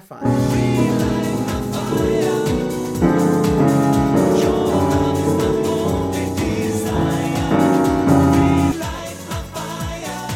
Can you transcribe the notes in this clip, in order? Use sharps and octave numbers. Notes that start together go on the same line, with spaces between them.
B2 G#3 C#4
D#3 G#3 B3 E4
B2 G#3 C4
C3 D#3 F#3 A3
D#3 F#3 B3
D3 F3 G#3 C4
C#3 E3 G#3
G2 D#3 F#3 A3 D4
F#2 D3 G3
D#3 F#3 A3 C4 E4
F#2 D#3 G3
G#2 E3 A3
E2 C#3 E3
G2 D#3 F#3 A#3 C#4
F2 C#3 E3 G3